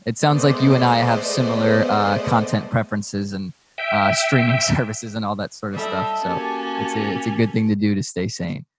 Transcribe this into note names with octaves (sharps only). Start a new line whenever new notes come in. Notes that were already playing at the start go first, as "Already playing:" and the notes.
G#3 A3 B3 C5 D5 D#5
E5 G5
G3 A4 D#5 E5
A#3 C#4 F#4 G4 G#5 A5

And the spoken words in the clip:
It sounds like you and I have similar uh, content preferences and uh, streaming services and all that sort of stuff. So it's a it's a good thing to do to stay sane.